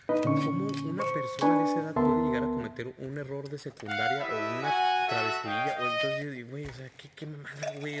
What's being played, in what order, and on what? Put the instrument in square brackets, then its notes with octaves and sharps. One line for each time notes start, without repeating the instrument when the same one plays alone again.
[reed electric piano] D#4 B4 D#5
A#2 D3 C#4 C#6
C5 C#6
D4 B4 G#5 C#6
D2 B3 A#4 E5 A5 C6
[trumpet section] F5 F#5
E4 G4 A4 B4 D#5 E5
F#4 F#5 G#5
F#4 A4 E5
C#5 D#5 F5 G5
D#5